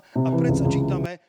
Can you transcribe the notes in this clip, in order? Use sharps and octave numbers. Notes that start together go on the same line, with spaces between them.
C3
E3
C#2
C#2